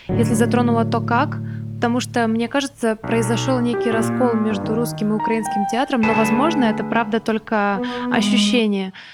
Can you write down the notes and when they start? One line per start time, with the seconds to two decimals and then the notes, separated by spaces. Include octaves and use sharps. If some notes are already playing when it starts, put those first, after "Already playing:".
0.09 A2 D3 F#3
3.04 B1
3.73 G4
3.92 A#2
4.50 G2
4.64 D#3
5.20 A#5
5.46 G5
6.03 D3 A3 G#4 B4 A5
7.75 B3
8.17 G#3